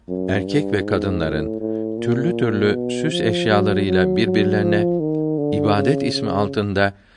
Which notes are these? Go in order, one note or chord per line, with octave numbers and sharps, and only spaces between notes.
F#2
G2
G#2
A2
A2
A#2
B2
F3
F#3
F#3
F#3
F3
D#3
D3
C#3
C#3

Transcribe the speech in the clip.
erkek ve kadınların türlü türlü süs eşyalarıyla birbirlerine ibadet ismi altında